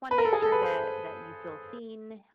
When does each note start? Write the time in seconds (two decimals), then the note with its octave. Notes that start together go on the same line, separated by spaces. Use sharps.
0.11 B4
0.18 A#4
0.25 A4
0.33 G#4
0.42 A4
0.52 B4
0.63 C5